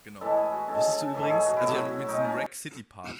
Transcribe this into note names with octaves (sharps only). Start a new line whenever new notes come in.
A2 E3 G#3 A4
G#4
F#4
C#3 G#3 A4
G#4
A4
G#2 E3 A3 A4
G#4
F#4
E4
A2 F#3 A3 F#4
A2 G#3 D#4
C#4